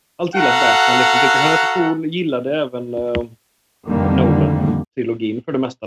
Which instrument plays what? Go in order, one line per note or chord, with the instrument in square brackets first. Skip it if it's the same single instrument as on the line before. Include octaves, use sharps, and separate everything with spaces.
[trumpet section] F#4 A4 F5 F#5 A#5
[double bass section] F2 D3 D#3 G3 A#3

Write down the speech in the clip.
alltid gillat Batman. Liksom, tycker han är så cool. Gillade även eh, Nolan-trilogin för det mesta.